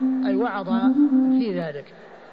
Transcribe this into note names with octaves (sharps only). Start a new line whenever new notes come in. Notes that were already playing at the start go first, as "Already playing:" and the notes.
Already playing: C4
A#3
C4
D4
C4